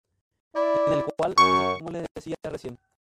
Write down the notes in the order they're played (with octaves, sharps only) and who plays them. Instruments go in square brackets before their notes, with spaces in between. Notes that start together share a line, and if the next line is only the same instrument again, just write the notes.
[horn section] E4 D5
[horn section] F#2 [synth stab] C#6